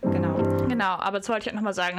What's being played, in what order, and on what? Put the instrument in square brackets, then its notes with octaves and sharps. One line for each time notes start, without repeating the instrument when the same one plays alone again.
[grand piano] G2 E3 G3 C4
G2 E3 G3 C4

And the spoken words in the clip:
genau. Genau, aber das wollte ich auch nochmal sagen.